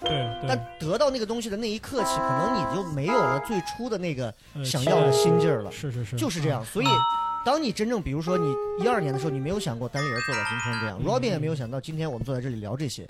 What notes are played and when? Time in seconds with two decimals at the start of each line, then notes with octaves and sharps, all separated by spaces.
0.02 F4 B4 G7
1.98 C4 E4
3.08 E4 G#4 A#4 F5
3.52 G#5
4.87 G#4 A#4 E5
6.86 A#5 E6 F#7
8.27 G#4
8.81 G4
9.13 G4
9.96 D6 D#6 A6 A#6 C7
10.16 G6 D#7 E7
10.32 A#5 B5 F6 B6 D7 E7
10.45 A5 G7
10.60 B5 D#7
10.73 F6 G#6